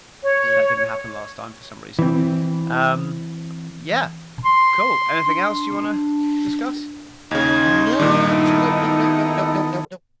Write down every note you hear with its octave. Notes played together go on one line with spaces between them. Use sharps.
C#5
E3 C4
C6
D4
D#2 C#3 D#4 G#6
C6
G2 A#2 D#3
B3 E4 A4